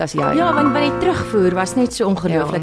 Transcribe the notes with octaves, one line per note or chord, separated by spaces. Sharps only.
C#6
C4 E6
A#2 G6
F6
C#6
A#2 E6
C#6
F3 A#5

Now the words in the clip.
as jy Ja, want want die terugvoer was net so ongelooflik.